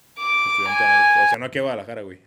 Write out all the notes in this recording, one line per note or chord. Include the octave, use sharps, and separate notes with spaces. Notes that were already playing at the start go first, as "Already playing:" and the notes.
D6
G#5